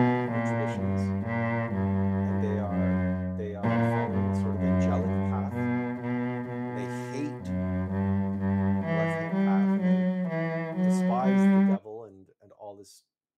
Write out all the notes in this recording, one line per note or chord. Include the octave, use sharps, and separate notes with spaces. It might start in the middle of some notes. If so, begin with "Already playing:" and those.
Already playing: B2
A#2
G2
A#2
G2
F#2
A#2
G2
F#2
G2
B2
B2
B2
F#2
G2
G2
E3
G3
F#3
E3
F#3
G3